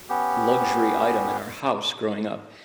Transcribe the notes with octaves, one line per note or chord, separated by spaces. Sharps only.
B3 C#4 G4